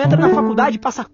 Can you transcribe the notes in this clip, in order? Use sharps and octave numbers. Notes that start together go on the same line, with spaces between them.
C#3
D#3
E4
F#4
A3